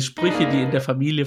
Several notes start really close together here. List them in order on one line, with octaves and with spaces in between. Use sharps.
D#4 B4 D4 G#4 A#3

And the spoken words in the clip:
Sprüche, die in der Familie